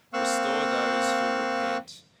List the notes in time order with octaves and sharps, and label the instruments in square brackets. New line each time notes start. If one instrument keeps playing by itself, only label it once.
[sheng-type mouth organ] A#3 C4 F5 C#6 E6 F#6